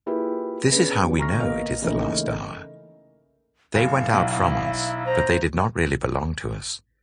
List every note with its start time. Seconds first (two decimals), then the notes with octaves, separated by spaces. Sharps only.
0.06 A#3 E4 F4 G4 G#4 B4
0.70 B3 C#4 D4 G#4 B4
1.02 F#3 B3 D4
1.18 D2 A#5 C#6 F6 A#6
1.40 A#3 B3 B4 D#5 F5 F6
1.82 C#3 E3 A3 A#3 D#4
3.74 F#1 F5
4.13 B1 E4
5.06 C5 A#5